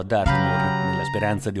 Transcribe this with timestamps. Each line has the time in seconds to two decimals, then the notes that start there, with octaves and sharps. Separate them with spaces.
0.26 C#3 F#3 G4 B4 F5 A#5